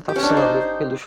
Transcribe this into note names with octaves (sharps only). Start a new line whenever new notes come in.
G4
C#4
D4
D#4
C5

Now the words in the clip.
tá funcionando pelos